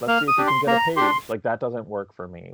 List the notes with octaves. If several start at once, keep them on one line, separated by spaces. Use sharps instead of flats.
A#3 F6
D#6
D4 G4
C6
A#3 A#5
D4 G4 C6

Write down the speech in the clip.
Let's see if you can get a page. Like that doesn't work for me.